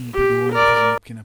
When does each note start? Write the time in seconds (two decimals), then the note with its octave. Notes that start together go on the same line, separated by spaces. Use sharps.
0.14 G4
0.53 A#4 D5